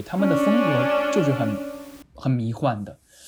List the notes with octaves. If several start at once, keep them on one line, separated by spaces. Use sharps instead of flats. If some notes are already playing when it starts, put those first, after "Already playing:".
C#4 D4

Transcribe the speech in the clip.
他们的风格就是很很迷幻的，